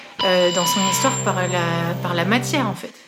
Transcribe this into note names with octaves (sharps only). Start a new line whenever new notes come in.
C2 B5